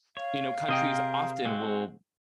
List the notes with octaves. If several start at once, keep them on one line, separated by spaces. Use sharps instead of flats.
C#5 F5
C3 G#4 A#4 C5 D#5 G5
G#3 C4 F#4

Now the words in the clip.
you know countries often will